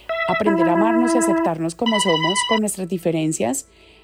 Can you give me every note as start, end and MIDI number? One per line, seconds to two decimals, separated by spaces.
0.09 0.41 76
0.46 1.46 64
1.86 2.58 83